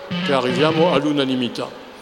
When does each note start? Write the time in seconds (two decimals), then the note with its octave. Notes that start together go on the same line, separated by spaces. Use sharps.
0.11 F3
0.22 F#3
0.50 F3
0.59 D#3
0.71 D#3
0.77 F3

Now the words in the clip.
che arriviamo all'unanimità.